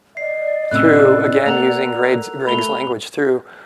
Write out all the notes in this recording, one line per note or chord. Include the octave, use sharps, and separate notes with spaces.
D5 D#5 C7
A2 C3 C#4 E6 F#6
A#3 A4 F#5 A#5 F7
A3 B5 F7 G7